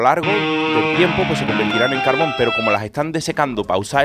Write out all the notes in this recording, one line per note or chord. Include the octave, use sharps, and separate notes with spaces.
D#3
C#2
G#2
F5
G4
E5